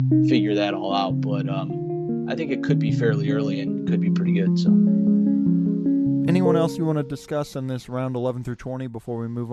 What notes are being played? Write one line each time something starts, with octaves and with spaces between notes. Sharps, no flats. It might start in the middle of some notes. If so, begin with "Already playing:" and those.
Already playing: C3
D#4
D#4
D#4
F3
C4
C#3
D#3
D#3
F4
F4
A#3
A#3
C#4
D#3
C3
D#3
C#4
G3
G#3
F3
F3
F3
F3
G#3
C#4
G#3
C#4
F3
G#3
C#4
C#3
C#3
A#4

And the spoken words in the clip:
figure that all out, but um, I think it could be fairly early and could be pretty good. So, anyone else you want to discuss in this round 11 through 20 before we move